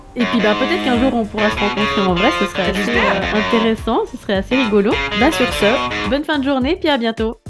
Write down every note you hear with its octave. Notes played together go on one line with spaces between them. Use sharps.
F#2
G#2
A2
B2
C#3
F3
D3
G#2
G#2
F#2
F2
F2
F#2
A2
C#3
G#3
F#3
F3
D3
C#3
B2
G#2